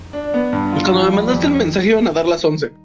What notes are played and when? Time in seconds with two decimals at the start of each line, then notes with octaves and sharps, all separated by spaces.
0.13 D4
0.34 B3
0.52 G2
0.72 F4
0.93 F3
1.13 G3
1.33 F2